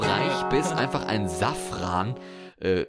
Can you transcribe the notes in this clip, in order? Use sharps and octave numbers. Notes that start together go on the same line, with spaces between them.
C#3 F#3 D#4 F#4